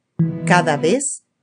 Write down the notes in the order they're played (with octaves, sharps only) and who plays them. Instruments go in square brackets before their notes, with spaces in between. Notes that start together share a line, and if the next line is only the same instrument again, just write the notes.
[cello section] B2 G#3 B3 E4 [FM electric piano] E3